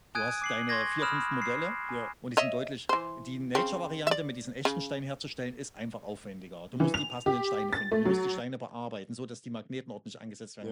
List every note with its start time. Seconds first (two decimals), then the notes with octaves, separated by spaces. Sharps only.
0.15 G#5 D#6 F#6 G#6 D7 D#7
0.42 D6 C7 F#7
0.69 C6 C#6 G#6 A#6
1.02 B5 D#6 F6 F#6 D7 E7
1.42 C7
1.89 G#5
2.37 C#5 D#5 E5
2.89 E3 C5
3.55 C#3 C4
4.07 D5 E5
4.65 C#3
6.80 E3
6.94 F7
7.26 G4
7.73 A6
7.92 A3
8.05 F#3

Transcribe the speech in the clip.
Du hast deine vier, fünf Modelle Ja. und die sind deutlich. Die Nature-Variante mit diesen echten Steinen herzustellen, ist einfach aufwendiger. Du Mhm. musst die passenden Steine finden. Du musst die Steine bearbeiten, so dass die Magneten ordentlich angesetzt werden.